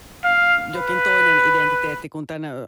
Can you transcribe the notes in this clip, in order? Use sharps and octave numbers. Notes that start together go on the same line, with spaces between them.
F5
B4